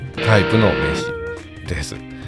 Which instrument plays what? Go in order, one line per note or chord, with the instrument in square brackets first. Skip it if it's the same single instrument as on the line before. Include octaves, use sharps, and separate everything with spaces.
[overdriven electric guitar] E3 G3 [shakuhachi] A#4